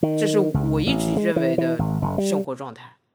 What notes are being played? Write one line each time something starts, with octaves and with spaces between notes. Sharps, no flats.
D#3
C#2
A1
G#3
E3
E3
G#1
F#1
G3